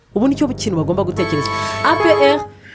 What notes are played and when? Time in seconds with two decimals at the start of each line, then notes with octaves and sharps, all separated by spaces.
0.13 G1 F2 G#2
1.17 E4 A4 C#6
2.00 G#4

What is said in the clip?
Ubu ni cyo kintu bagomba gutekereza. Apr